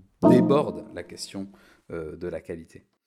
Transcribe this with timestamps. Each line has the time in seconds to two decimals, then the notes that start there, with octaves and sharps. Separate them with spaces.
0.23 F#2 F3 A3 D#4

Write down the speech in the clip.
déborde la question de la qualité.